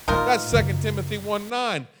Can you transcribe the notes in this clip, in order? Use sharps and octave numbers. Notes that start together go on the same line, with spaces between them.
A2 A3 D#4 F4 A#4
F#2 C#3